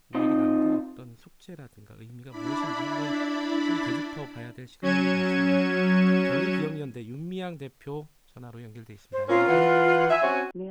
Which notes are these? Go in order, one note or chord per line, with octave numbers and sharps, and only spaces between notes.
C4 D#4 F4 D#5
D4 E4 D5 B5
F#3 C#4 G#6 C#7 D#7 E7
C5
C4 C#4 F4 A#4
E3 F#5
E5 G#5
C4 C#4 F#4